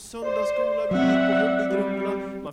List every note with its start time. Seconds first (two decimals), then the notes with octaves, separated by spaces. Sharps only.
0.24 C5 D5
0.91 F#3 C4 E5 F#5
1.70 G3